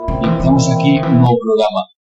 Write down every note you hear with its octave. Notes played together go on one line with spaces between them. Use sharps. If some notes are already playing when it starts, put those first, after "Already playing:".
Already playing: A#2 E4
C#3 C4
E3 G#3
A#2 E3
E4
C4
C4
C#3
E3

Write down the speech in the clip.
y empezamos aquí un nuevo programa.